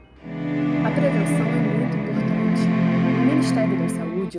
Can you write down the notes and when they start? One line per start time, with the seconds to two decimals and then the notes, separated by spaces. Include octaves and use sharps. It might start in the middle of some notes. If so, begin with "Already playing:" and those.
0.21 C#3 E3 G#3 B3 D4
2.10 C3 F3 A3 C4
4.00 A3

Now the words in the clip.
A prevenção é muito importante. O Ministério da Saúde